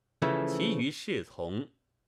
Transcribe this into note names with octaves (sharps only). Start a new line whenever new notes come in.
C#3 E3 F3 A3